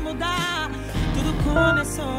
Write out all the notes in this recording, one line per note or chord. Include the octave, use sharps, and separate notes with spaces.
E1 F2 D#3
C2 E4 F6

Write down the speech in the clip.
mudar. Tudo começou